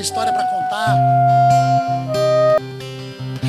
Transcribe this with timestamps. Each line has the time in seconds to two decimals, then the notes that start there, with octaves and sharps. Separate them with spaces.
0.13 F#5
0.78 F5
2.08 D#5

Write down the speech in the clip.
história para contar. A